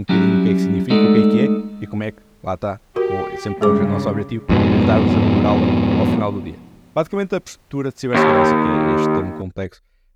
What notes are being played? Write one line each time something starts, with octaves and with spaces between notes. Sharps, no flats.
F#3 G3 C#4 E4 F#4
G#3 A3 D#4 F#4 A4 D5
F#4 G4 A#4
G2 C#3 G#3 G#4 D6
F2 G#2 B2
D#2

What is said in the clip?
bocadinho o que é que significa, o que é que é e como é que, lá está, com, sempre o, o nosso objetivo, ajudar-vos a melhorá-la ao final do dia. Basicamente a postura de cibersegurança, que é este termo complexo,